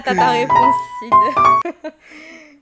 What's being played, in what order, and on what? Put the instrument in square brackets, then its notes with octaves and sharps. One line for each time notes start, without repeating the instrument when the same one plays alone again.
[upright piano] A5
B5
A#5
B5
C6
D6
C#6